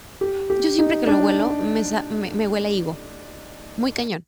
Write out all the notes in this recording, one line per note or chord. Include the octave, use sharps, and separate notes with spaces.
G4
G4
D#4
D4